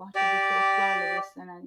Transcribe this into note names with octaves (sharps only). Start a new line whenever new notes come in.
G4 D5